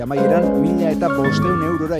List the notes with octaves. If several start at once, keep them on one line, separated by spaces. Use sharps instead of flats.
G3 G#3 B4 C5 F5
G#3 C#4
C#5 C#6 F6
G#1 G#3 B3 C#6 A6
F#2 D6